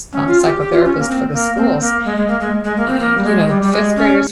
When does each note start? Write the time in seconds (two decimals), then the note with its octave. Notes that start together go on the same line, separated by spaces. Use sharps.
0.13 C#4
0.28 F4
0.45 G4
0.61 G4
0.72 F4
0.85 C#4
0.98 A#3
1.08 C4
1.33 A#3
1.57 C4
1.80 A#3
2.05 G#3
2.17 G#3
2.28 A#3
2.40 G#3
2.64 G#3
2.77 A#3
2.88 C4
3.00 A#3
3.17 G3
3.25 G#3
3.48 G3
3.62 G3
3.72 G#3
3.96 C#4